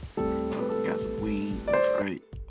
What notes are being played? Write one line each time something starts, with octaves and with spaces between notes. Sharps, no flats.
A2 G3 C4 A4
B4
A4
D5
C5